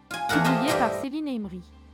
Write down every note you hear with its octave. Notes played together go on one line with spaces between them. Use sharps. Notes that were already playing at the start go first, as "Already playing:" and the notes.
F4 G#5
E2 A3 G#4 A#4 F#5
F4 G4 C5 D#5 E5
G2 G3 E4 G4 D#5 C6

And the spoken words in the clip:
Publié par Céline Imri.